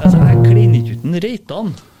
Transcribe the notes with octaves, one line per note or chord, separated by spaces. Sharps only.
F#3
E3
C#3
A#2